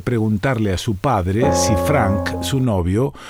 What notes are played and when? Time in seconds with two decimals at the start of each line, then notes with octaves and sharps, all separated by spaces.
1.42 F2 C5 C#5 G#5